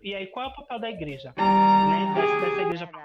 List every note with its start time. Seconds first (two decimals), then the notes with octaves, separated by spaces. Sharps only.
1.37 G3 A#5
2.12 G4 G#4